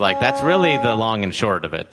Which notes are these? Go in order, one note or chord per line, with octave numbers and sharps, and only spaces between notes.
C#4